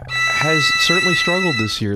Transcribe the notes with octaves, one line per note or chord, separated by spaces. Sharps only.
E6 B6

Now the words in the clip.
has certainly struggled this year.